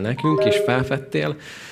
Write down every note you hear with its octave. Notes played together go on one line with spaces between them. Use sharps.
A#5
C6
G4
D#5
G#4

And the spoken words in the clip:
nekünk, és felfedtél,